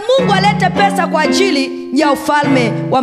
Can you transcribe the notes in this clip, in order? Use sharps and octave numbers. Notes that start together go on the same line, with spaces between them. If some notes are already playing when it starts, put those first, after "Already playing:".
D#2 D3 F#3 F#4
F#3 C#4 D5 B5 C6
C4 F4 C5
D#4
C#3 E3 B3 D4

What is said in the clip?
mungu alete pesa kwa ajili ya ufalme wa